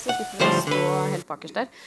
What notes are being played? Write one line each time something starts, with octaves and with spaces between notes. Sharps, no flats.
F#5
D2 A2 F3 G3 C5
D3 B4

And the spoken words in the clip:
Så slipper dere å stå helt bakerst der.